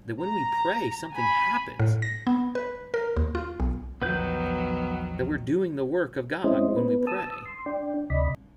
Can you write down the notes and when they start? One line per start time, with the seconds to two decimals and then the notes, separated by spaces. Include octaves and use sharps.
0.21 A#5
1.13 G#5 B5
1.80 A2
2.02 A#6
2.27 B3
2.55 B4
2.94 A#4
3.17 D#2
3.35 F4
3.60 B1
4.02 A#1 E2 D#3 F3 F#3 B3 B4 G6
6.44 G#3 C4 C#4 E4 C5 D#5
6.76 B3 B4
7.07 A5 D#6 E6
7.46 C6
7.66 D4 D5 G5
8.10 D2 C3 D5 D#5 B5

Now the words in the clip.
That when we pray, something happens. That we're doing the work of God when we pray.